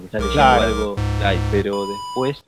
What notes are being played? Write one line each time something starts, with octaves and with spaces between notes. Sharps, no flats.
B1 A#4 D6
C#2 G#2
B5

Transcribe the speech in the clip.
que estás leyendo algo like, pero después